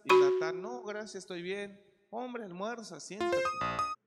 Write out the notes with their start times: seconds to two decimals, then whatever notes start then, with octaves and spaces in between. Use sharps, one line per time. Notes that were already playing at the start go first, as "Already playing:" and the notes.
0.09 F#4 B5 C#6
3.20 F4
3.32 C5
3.45 D#6
3.61 A#1
3.79 D#6